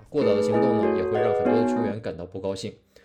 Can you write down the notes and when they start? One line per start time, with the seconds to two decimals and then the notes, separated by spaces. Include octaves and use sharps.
0.21 A3 D#4 G#4 B4
0.52 A3 E4 G#4 D#5 G#5
0.83 F#4 A4 C#5
1.15 G#4 B4 D#5 F#5
1.45 B3 D#4 F#4 C#5 G#5
1.77 A3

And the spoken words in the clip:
过早的行动呢，也会让很多的球员感到不高兴。